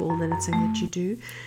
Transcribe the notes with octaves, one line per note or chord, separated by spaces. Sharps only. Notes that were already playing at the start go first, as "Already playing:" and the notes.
F#2
F#2
A3